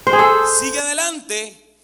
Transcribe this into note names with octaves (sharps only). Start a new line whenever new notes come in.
C5
G#4
A4